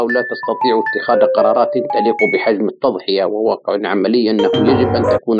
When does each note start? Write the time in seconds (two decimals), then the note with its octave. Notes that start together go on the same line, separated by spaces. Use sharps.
0.10 A6
0.43 B5
0.61 A5
0.86 A6
1.13 C5
1.38 D5
1.90 G#5
2.19 C#7
4.39 A#4 G7
4.53 G#2 C3 G7
4.67 G1 D2 A2
5.04 B4 C5 D#5